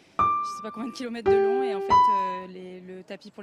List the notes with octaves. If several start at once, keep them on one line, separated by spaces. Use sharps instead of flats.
D6
G4
B5